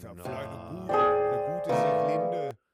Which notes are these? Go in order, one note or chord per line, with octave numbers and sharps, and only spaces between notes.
A2
G#4 C5 D5 G5
D#3 A3 A#3 B4